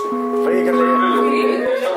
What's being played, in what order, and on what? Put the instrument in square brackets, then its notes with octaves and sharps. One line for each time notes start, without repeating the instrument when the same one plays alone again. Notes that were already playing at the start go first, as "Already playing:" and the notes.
Already playing: [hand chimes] G#4 C#6
B3
G#4
B3
B3 C#6
E6
B3 C#6
G#4
B3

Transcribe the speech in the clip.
выиграли.